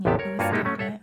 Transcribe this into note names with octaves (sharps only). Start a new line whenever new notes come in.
A1 E2 C3 B3 G4 A5
A#4 C#5
G2 A#3 F4 F#4 C#5 F5
G#3 A#3 D#4 E4 G4 A4
A3 C#4
A4 C#5 E5 F#5